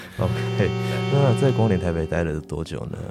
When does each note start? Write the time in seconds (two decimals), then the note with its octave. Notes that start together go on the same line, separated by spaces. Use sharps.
0.18 A#2 F#3 G4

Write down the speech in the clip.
OK。那在光点台北待了多久呢？